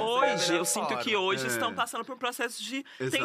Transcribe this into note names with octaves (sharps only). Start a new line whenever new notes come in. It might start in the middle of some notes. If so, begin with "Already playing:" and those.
B4 C5 D5 G#5